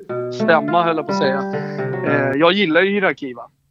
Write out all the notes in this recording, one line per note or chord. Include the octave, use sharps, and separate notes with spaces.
B2
A3
F4
G3
G4
D3
C3
F#3
B2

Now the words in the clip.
stämma höll jag på att säga. Eh, jag gillar ju hierarki va.